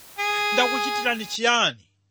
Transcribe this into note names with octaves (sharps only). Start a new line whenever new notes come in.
G#4